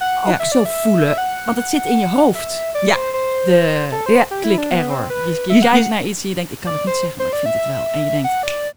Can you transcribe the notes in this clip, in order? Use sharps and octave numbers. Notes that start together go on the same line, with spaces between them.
F#5
E5
D5
E5
E5
F#5
F#5
E5
D5
C5
C5
A4
C5
G4
E4
D4
B3
C4
B4
E5
F#5
F#5
D5
C5
C5
D5
E5
F#5
D5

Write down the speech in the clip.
ook Ja. zo voelen. Want het zit in je hoofd, Ja. de Ja. click error. Je, je, Je- kijkt je- naar iets en je denkt, ik kan het niet zeggen, maar ik vind het wel. En je denkt,